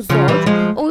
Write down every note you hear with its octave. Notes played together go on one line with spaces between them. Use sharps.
C#3 F3
E3 G3
F3 G#3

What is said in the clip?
Zor. O